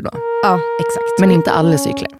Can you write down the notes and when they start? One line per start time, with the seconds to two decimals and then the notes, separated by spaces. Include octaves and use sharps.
0.15 A#4
1.61 C#4